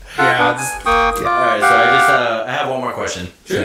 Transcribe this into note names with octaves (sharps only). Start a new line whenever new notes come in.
F4 A4 F#5
B3 D4
G#5
A#3 G5 C#6 D#6
F4 D6
G4 F5 F#5 D6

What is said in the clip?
Yeah, just, yeah. All right, so I just uh, I have one more question Sure.